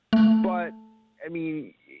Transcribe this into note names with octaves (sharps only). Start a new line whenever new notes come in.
A3